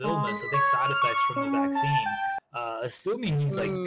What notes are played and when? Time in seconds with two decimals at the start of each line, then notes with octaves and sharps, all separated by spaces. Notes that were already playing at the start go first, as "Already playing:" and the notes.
0.04 G#3
0.27 B6
0.54 C#5
0.85 F6
1.02 C#6
1.36 C#4
1.75 A5
2.06 G5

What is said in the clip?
illness. I think side effects from the vaccine. Uh, assuming he's like mm.